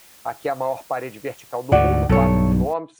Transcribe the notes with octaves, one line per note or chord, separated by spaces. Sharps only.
D2 G#2 F#4 D5
B1 G2 A4 C#5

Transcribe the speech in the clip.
Aqui é a maior parede vertical do mundo, 4 quilômetros.